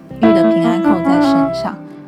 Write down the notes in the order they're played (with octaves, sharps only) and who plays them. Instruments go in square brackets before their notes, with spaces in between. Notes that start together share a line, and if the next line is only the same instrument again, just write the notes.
[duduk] A3 [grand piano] E4
[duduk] A3
A#3
D4
C#4
D4
C#4